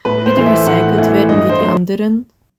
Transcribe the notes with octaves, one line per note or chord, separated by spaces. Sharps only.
A2 B4
C5
E3 A3
E5
A2 F#5
E3 A3
G2 D#5
C5
F#3 A3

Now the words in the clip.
wieder recycelt werden wie die anderen?